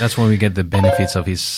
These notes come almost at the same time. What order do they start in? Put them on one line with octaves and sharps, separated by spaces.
B5 A5 C#5 F5 C5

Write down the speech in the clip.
That's when we get the benefits of his